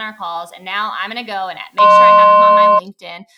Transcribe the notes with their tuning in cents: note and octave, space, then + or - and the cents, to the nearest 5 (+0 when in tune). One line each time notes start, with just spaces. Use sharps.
D#5 -20 C6 +0